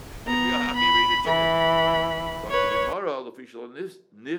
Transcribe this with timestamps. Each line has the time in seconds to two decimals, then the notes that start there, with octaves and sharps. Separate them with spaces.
0.26 B3 A#5
0.77 B5
1.26 E3 B5
2.50 B4 C#5